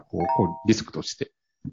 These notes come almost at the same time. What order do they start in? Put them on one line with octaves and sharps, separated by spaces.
G5 E5 A#5